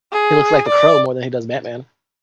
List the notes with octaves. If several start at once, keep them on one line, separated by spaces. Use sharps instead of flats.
G#4
D5